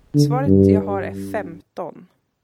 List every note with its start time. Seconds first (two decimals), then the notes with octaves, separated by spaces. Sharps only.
0.15 D3
0.46 G2